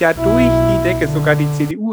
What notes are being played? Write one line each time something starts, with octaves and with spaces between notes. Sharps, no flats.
B1 E4
D3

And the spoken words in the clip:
ja durch die Decke. Sogar die CDU